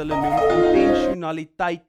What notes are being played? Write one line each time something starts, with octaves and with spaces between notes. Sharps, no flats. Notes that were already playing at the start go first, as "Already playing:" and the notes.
D#5 A#5
F#5
F5
D#5
A4
F4
D#4
C#4
D#4 C5